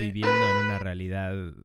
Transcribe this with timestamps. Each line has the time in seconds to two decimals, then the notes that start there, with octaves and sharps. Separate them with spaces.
0.22 B4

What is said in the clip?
viviendo en una realidad